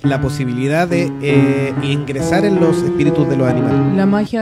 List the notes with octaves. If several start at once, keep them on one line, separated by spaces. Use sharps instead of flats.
D3
C#3
C3
C#3
D3
E3
F#3
F3
E3
D#3
C#3
C#3
C#3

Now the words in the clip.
la posibilidad de eh, ingresar en los espíritus de los animales. La magia